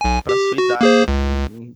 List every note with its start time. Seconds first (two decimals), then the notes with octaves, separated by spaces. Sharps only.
0.01 B1 G#5
0.29 G4
0.58 F#4
0.81 A#3 G#4 C5
1.08 C#2